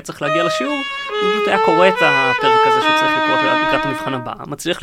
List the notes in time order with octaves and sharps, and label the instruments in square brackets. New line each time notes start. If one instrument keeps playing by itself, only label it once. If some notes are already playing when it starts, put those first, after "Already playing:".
[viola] D#5
C#5
G#4
A4
B4
A4
D#4